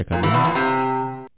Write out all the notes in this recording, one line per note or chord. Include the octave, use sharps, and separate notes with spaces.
A#2
E3
E2
A#2
C3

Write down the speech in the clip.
acadêmica.